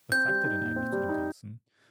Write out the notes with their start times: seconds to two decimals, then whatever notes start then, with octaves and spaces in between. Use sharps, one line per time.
0.12 C4 G6
0.28 G3
0.45 D#4
0.60 A#2
0.76 C4
0.92 G3
1.09 D#4